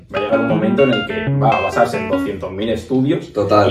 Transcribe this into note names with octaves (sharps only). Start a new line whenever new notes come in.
G#4
C#4
E3
G3
C#5
F5
A3
C#3
C5
G4
A3
C#4